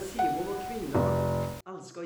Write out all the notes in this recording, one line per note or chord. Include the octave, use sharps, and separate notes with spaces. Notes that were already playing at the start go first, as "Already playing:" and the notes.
F#5
F1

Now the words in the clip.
Simon og kvinna elska